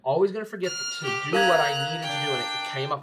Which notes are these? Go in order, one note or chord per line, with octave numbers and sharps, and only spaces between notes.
F6
G4
A#4 F5 A#5 F#6 G#6
D4 G5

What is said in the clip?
always going to forget to do what I needed to do, and it came up